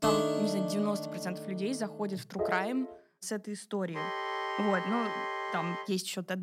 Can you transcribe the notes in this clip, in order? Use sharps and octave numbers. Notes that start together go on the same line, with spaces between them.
D#3 A3 D4
F4 G#4 A4 C#5 D#5 E5
G4 A4 C#5 D#5 B5 C6